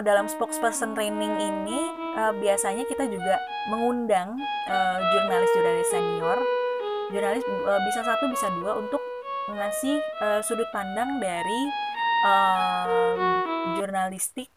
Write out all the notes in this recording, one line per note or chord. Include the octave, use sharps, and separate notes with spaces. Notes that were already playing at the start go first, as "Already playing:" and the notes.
D#4
D#4
C#4
D#4
E4
E4
A#4
F#5
G#5
G#5
F#5
E5
A#4
G#4
B4
G#4
A#4
B4
F#5
E5
C#5
B4
C#5
D#5
D#5
E5
E5
F#5
A#5
G#5
A#5
G#5
A#4
F#4
E4